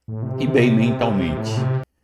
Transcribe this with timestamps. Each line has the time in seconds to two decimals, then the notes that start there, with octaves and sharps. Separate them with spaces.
0.08 A2
0.23 C3
1.37 A2
1.57 C3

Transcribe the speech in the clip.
e bem mentalmente.